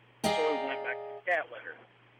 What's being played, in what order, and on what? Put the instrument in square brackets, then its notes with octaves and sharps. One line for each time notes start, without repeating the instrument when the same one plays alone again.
[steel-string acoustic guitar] G#4 D5 D#5 F5 G5 A#5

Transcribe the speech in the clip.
So we went back to cat litter.